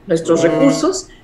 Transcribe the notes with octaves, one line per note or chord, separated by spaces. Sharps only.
B2 D#4 A#4 E5
C#3
D#3
D#3